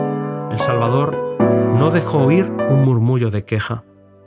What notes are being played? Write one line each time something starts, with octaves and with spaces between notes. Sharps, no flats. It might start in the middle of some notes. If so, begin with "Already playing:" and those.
Already playing: D3 G#3 B3 D5
C#5
B4
B4
A2 F#3 B3 E4 D5
B4
D5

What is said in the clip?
El Salvador no dejó oír un murmullo de queja.